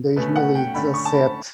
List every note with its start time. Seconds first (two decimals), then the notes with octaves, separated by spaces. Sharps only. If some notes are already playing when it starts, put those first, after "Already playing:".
0.16 B2 A3 C#4 B4
0.36 F#5
0.55 G5
0.74 D3 A3 C#4 B5
0.94 C#6
1.05 A5
1.13 B5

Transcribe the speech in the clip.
2017,